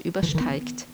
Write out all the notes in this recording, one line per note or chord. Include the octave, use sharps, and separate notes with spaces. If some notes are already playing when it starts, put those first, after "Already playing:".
E3
D3
D#3
B3